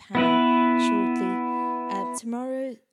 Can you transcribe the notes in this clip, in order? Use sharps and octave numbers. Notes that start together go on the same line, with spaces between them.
B3 E4 B4